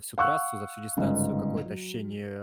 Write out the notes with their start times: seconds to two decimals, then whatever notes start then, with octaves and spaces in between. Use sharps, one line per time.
0.18 F5 F#5 C#6 E6 F#6
0.97 G1 G#2 C#3
1.66 F#3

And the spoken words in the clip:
всю трассу, за всю дистанцию какое-то ощущение